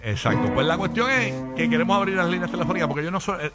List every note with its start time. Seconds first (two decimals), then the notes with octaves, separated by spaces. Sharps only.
0.24 C3 D#3 F#3 B3 B4
0.66 D#2
1.10 C3
1.55 A#3
2.09 A#3 C#4
2.48 A#3 D4 E4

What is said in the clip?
Exacto. Pues la cuestión es que queremos abrir las líneas telefónicas porque yo no soy, eh,